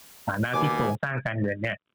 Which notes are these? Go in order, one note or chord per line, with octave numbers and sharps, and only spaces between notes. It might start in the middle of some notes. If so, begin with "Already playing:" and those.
D#2 B2 G#5 D6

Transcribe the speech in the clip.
ฐานะที่โครงสร้างการเงินเนี่ย